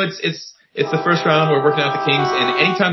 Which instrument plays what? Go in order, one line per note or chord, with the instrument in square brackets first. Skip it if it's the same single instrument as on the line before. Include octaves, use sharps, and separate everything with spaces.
[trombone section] G#2 E4 G4
[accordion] F#4 F#5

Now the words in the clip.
it's it's it's the first round. We're working out the Kings, and anytime